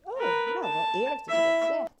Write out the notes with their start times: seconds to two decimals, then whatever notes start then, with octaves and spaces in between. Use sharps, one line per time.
0.16 A#4 B4
0.63 A5
1.28 E4 E5